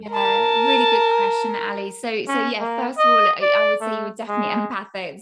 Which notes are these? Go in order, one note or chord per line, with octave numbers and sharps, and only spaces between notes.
A#4 A5
C#4
A#3
D#5
D5
A3
G#3